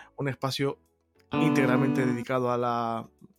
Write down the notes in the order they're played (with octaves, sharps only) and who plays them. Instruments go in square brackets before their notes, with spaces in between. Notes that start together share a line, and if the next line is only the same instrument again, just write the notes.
[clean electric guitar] D3 [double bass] B3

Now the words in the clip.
un espacio íntegramente dedicado a la,